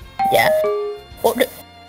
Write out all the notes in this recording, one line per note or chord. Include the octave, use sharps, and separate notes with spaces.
G5
D#5
G#4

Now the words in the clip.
¿ya? Una-